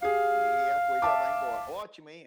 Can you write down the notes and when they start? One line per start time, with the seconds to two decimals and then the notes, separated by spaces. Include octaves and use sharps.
0.02 G4 G#4 F5
1.02 E5 A5 D6